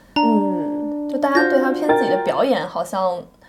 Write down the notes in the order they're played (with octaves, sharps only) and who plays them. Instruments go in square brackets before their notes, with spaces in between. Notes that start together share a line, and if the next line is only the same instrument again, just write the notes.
[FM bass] D4 [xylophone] A#5
[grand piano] F4 F#4 C5 [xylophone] G6 A#6
[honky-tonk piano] A#4 G5 A6